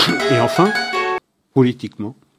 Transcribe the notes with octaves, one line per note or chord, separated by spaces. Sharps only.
F#5
G#4 D#5 E5
F#5
G#5
F#5
F#4 A4 C#5